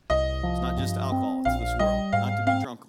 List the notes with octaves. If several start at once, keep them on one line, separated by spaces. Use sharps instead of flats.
C2 D#5
F3
G2
C4
A#1 F5
G3 D#5
G#2 F5
C4 F5